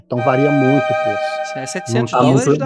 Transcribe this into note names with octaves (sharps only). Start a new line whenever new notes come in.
D#5 G5